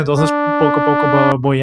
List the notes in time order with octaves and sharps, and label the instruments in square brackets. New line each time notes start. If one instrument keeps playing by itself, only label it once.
[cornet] D4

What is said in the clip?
entonces poco a poco voy